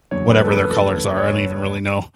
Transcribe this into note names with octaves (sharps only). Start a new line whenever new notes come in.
F#1 E2 D3 F#3 C#5
B4
A4
B4
A4
C#5